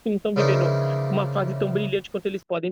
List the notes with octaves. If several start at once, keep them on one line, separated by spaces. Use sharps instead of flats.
C#3 E3 F3 A#3 D4 D#4